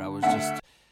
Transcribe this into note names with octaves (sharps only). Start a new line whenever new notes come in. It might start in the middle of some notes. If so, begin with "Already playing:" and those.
Already playing: D3
D2 E5 F#5